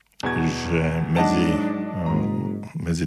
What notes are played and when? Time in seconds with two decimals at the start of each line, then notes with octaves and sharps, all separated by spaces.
0.23 E2 B2 G#6
1.16 G#2 F#3 D4 D#5 F#5 A5
2.06 F#1 G#2 A#5